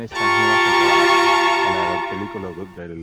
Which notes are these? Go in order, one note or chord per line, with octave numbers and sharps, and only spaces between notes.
F4 G4 A5 A#5 C#6